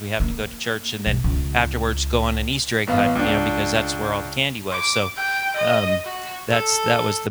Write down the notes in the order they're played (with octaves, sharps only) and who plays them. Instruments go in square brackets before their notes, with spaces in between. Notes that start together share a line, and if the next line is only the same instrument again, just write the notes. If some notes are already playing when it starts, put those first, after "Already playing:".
[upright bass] A#3
B1
C#2
[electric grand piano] A1 B3 F5
C#2 D4
[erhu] D6
G5
D#5
F#4
A4